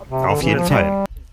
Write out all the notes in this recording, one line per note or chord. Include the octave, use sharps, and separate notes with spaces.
C3
D3
E3
F3
G3